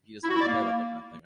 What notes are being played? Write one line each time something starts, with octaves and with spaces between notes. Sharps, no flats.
E4
F#4
E4
D5
A#3